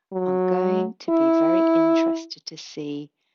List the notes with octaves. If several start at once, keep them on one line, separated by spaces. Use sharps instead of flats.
F#3
E4